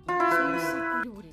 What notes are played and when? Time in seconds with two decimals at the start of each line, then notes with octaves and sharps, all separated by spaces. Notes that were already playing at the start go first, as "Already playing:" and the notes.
0.08 F4
0.20 E4
0.31 B4